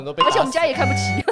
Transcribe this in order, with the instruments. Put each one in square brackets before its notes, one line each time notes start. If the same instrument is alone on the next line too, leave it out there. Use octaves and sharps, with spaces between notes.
[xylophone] C6
[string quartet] G2 F#5